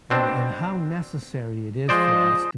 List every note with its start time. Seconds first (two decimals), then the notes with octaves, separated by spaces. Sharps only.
0.10 B2 C4 D4
1.89 F3 G#3 C5 D5 D#5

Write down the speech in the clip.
and, and how necessary it is for us to